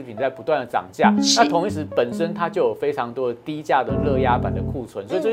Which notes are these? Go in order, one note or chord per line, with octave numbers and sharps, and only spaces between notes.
E5
G#3
C#4
D4
G2
C#5
G#3
A#1 F#2 C3 A3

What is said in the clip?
品在不断的涨价，那同一时本身它就有非常多的低价的热压板的库存，所以最嗯。